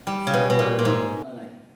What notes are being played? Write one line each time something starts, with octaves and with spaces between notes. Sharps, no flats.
G3
C#3
B2
B2
A#2
A#2
G#2